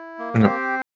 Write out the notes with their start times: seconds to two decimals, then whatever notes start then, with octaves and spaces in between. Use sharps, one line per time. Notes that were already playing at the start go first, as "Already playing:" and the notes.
Already playing: E4
0.19 A#3
0.44 C4 G4 C5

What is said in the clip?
Ja.